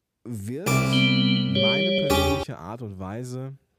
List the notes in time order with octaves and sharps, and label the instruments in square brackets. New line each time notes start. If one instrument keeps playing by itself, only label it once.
[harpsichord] C2 E4 D6
[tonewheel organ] G3 B3 C4
G3 G4 C#5
[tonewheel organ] E2 D4 [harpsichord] C#4 G4 C#5